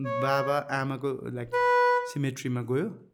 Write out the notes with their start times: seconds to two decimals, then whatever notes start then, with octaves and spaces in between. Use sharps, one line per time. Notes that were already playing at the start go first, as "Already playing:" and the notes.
0.05 C#5
1.53 B4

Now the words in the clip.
बाबा आमाको लाइक सिमेट्रीमा गयो